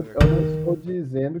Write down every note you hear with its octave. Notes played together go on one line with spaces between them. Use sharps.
D#3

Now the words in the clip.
eu não estou dizendo